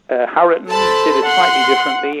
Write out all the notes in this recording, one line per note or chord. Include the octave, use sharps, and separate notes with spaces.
A4 C5 A5 B5
F#5 C6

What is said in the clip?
Uh, did it slightly differently.